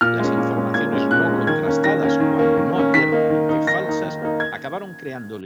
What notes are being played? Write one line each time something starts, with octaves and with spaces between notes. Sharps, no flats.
A#2 F6
G#3 C#4
A#2
G#3 C#4
A#2 G#6
G#3 C#4
A#2 F#6
G#3 C#4
D#3 G#6
A#3 C#4
D#3 A#6
A#3 C#4
D#3
A#3 C#4
D#3
A#3 C#4
D#3 B6
A#3 D#4
D#3
A#3 D#4
D#3 A#6
A#3 D#4
D#3
A#3 D#4
G#6